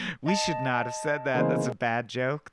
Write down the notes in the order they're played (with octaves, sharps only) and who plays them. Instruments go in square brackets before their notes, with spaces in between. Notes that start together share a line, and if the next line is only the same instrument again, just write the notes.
[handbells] D#5 A5
[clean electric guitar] C#3 E3 [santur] G#3 A#3 [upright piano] B3 C5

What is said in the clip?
we should not have said that. That's a bad joke.